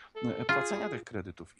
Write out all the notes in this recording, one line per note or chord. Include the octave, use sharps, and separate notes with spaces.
A4
F4 G#4